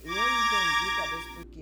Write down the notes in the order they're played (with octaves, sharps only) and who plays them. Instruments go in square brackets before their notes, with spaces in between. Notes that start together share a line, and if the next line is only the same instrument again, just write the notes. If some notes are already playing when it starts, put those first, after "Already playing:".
[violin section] A#5 D6 G#6 A#6